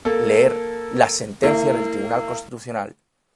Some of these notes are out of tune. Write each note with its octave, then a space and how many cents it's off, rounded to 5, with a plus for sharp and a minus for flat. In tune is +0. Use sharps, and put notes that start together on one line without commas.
A#3 +0 A4 +0
A#3 -35 E4 +0